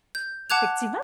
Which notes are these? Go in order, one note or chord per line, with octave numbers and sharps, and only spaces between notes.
G6
F#5 A5 D6 F#6 G#6 F7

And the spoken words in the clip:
Effectivement,